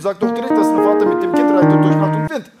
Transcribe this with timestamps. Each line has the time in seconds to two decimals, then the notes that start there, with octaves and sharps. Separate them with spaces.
0.22 A#3
0.50 D#4
0.78 G#4
1.06 F4
1.34 D4
1.62 D#3
1.90 D#4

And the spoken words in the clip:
Sag doch direkt, dass ein Vater mit dem Kind reitet durch Nacht und Wind.